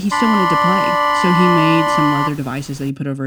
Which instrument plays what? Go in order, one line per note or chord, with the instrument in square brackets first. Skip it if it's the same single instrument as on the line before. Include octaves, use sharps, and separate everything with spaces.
[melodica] D4 D5 B5 C6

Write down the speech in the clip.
he still wanted to play so he made some leather devices that he put over